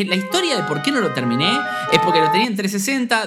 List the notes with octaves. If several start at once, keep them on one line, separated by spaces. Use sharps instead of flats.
C5
G#4
F#5
D#5
C5
G#4
F#5
D#5
A4
D#4